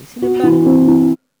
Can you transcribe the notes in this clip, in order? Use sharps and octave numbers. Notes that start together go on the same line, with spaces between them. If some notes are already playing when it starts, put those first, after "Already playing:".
F#4
E3
C4
E3